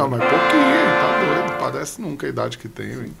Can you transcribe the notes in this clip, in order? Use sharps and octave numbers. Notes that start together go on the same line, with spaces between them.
A#2 D3 F3 C4 D4 F4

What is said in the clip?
não, mas pouquinho aí, tá doido. Parece nunca a idade que tem, hein?